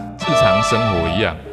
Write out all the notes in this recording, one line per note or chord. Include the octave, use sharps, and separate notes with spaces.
D5 E5 A5 D6 E6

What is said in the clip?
日常生活一样，